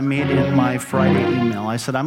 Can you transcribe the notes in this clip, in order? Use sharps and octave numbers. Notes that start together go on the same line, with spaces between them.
F2 C#3 F#3 C#4
G2 D#3 G3 F4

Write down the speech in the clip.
made in my Friday email. I said I'm